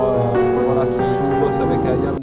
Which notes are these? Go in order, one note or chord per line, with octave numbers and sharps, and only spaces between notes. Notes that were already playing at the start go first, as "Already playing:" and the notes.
Already playing: G3 B3 G#4
A#2
A#2 F#4
B3
G3
F#3 G4
C#3
G4
A#3
E2
F#3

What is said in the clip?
euh, voilà, qui, qui bosse avec IAM